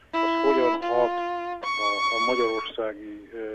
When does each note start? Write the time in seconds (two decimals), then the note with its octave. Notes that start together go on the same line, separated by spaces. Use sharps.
0.13 E4
0.83 F4
1.64 C#6